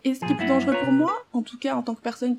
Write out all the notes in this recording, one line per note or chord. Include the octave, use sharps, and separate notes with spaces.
A#2 F3 G#4
G2 F#3 E4 E5 F#5
F4 B4 C#5 A#5
C3
B4